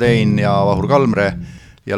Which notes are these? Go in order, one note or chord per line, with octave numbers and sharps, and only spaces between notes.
C3 F3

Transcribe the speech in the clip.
Tein ja Vahur Kalmre ja